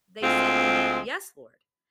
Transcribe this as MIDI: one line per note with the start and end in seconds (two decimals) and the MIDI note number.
0.23 1.00 38
0.23 1.00 56
0.23 1.00 60
0.23 1.00 65